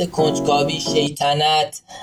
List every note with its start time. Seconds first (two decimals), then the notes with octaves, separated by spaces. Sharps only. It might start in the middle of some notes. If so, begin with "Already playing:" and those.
0.18 C#3 F#3 A#3 C#4 E4
0.85 C#3 F#3 A#3 C#4 E4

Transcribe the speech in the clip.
کنجکاوی شیطنت